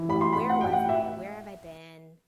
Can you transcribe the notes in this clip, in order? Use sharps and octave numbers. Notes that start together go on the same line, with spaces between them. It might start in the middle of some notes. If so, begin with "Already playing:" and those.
Already playing: E3
A1 B5
C6
A2 B5
F#5
A1 G5
F#5
E5